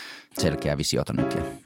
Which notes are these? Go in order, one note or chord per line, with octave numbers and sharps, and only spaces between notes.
C#3 G3 C#4 E4
C#3 G3 C#4 E4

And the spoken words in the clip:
selkeää visiota nyt. Ja,